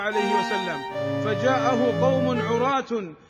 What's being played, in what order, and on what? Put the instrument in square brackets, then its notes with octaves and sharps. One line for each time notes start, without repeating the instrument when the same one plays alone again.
[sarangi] A#3 [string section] G4 G5 A#5
[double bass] A2 [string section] C#3 [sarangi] D5
[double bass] G#2 E3
[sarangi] A4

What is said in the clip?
عليه وسلم فجاءه قوم عراة